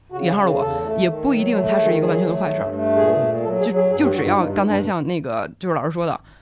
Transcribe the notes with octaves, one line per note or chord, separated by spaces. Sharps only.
C#3 F#4
G#4
C#3
E2 A4
A3
D#3
F#3
A3 A4
G#4
D#3
G#4
F#3 G#4
A3
G2
A3
A#2 G#4
A#2
F#3 A4
G#4
F#3
G#4
G2 G#4
G4
G2 F#4
F4
G2 D#4
D#4
G2
D4